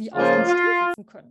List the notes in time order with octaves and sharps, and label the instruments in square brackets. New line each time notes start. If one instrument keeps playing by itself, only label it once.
[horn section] C#3 F3 A#3 D#4 F4
F4